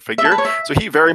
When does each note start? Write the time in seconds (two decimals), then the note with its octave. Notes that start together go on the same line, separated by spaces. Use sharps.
0.18 E5
0.25 A5
0.31 B4
0.38 C#5
0.45 E5